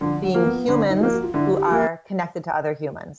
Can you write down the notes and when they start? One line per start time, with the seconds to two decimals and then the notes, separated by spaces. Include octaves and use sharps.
0.01 D3 F3
0.23 F#3
0.34 F3 A#3
0.46 B3
0.68 D3 C4
0.90 D#4
1.01 F3 A#3
1.13 F#4
1.24 F4
1.34 D3 E4
1.56 G4
1.68 F3 A#3